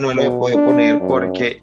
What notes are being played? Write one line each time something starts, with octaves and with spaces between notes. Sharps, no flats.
B2
D4
F#2